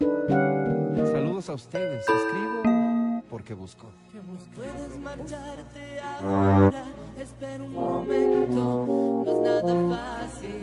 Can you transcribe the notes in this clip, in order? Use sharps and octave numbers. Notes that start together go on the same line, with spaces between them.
D4 D#4 A4 B4
D3 G3 C#4 G4 F5 F#5
D#3 A#3
A#3 D#5
C#5
E4 A4 B5 G6
A#3 F5
G2
C2 A#2 F3
C4 F#4 G#4
B2
A#3 C#4 G4
D#4 F4 F#4 G#4 A#4 D#5
F3